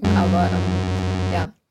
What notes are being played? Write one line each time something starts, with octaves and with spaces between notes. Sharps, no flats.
F#2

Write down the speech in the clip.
Mhm. Aber ähm, ja,